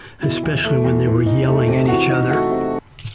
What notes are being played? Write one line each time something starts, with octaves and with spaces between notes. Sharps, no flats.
B2 E4
E2
A3
E2
E3
D#4
A3
C3
E3 F#4
D#4
A3 F#4 A4
C3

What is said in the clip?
especially when they were yelling at each other.